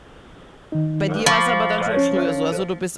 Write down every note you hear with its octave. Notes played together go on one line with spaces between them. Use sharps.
D#3 D#4
F3 B5 C#6 D6
C#4 C#5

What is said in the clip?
Bei Ja, dir war es aber dann schon teils, früher teils, so, also du bist